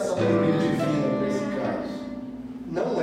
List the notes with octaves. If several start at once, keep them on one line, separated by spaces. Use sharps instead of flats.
A2 D3 G3 G#3 B4
G#3 D4 E4 C5
D#4